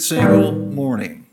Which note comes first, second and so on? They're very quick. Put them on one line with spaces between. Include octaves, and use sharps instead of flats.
B3 A2 G3 D#3